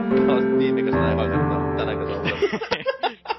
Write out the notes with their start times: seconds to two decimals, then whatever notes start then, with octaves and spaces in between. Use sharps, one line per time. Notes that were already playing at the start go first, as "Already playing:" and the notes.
Already playing: G3 A3 A#3
0.11 C3 A3 C4
0.52 C3
0.92 E2
1.34 D3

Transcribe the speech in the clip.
pelasit viime kesänä eka kertaa, nyt tänä kesänä uudestaan.